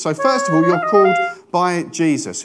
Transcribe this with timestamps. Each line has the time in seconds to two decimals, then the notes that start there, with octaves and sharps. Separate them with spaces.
0.19 C#5
0.62 C#5
0.73 F5
0.83 D#5
0.94 D#5
1.05 F5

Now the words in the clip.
So, first of all, you're called by Jesus.